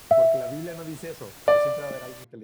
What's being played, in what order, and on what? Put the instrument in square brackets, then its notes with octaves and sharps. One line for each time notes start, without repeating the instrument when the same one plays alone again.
[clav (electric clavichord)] E5
[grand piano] D5